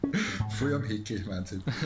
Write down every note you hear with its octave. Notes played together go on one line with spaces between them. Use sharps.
C#4
A3
G2
G#2